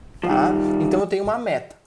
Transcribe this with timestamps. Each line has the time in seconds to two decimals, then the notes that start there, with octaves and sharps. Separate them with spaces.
0.23 F3
0.30 D#3 G3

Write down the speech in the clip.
tá? Então eu tenho uma meta.